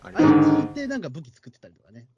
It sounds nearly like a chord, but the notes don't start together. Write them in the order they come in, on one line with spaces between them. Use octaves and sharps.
D#3 G#2 D3